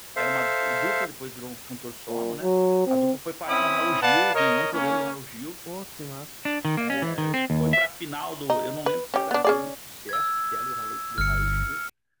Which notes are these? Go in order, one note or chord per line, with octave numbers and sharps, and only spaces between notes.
A4 C5 E5 F5
A#2
F#3
C4
C4 C#4 E4 B5 D#6
B4 D5 F5 F#5 A5
A#4 C#5 D#5
A#3 C#4
D4
D#3
A#3
C#4
E3
D#3
C4
D#2
E5
D#4
B4
C#4 G4
B3 D4
C#4 G#4 D5
E6 G#6
G1 F6 C#7